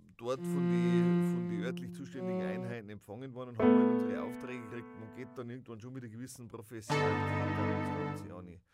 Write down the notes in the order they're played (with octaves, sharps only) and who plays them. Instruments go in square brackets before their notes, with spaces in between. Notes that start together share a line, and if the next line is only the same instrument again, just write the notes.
[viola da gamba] F3
F#3
[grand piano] A3 B3
[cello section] G2 B3 D#4 [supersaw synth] D3 A4